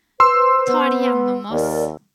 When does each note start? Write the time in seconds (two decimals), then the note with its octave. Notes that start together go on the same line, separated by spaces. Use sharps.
0.20 B4 C5 C6 E6
0.68 B3
1.51 D#2 A#4 D5